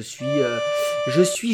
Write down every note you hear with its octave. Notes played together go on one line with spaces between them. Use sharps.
D5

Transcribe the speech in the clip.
suis, euh, je suis,